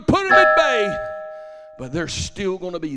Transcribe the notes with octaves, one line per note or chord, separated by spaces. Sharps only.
D#5 G5 E6 G#6 A6